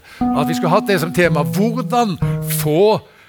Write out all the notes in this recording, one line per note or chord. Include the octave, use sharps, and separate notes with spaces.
B3
E3
D#3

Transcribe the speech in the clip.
At vi skulle hatt det som tema. Hvordan få